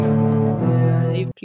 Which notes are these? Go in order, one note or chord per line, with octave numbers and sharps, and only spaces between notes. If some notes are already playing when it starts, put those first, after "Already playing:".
Already playing: A2 D3
B2 E3